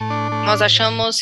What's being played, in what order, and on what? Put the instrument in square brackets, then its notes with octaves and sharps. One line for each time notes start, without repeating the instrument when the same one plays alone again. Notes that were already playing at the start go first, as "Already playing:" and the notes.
Already playing: [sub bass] A2 [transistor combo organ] A3
[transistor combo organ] D4
A3